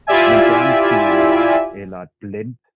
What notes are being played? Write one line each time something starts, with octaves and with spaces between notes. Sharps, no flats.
E4 F4 G4 D5 E5 G#5